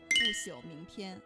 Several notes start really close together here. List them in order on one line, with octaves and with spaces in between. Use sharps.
C7 F#7 A#6 G7